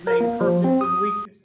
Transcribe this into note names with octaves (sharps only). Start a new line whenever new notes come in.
A#4
A#3
F3
C4
D#6